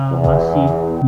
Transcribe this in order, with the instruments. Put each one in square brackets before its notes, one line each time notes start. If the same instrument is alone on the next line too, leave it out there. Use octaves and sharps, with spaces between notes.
[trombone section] E2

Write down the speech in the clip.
masih